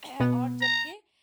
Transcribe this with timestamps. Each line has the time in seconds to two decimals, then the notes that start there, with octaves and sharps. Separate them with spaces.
0.20 B2 B3
0.61 A#5